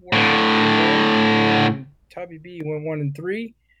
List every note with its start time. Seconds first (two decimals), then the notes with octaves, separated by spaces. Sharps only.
0.13 A2 D3